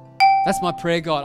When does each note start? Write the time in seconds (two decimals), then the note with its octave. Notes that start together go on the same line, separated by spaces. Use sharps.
0.20 G5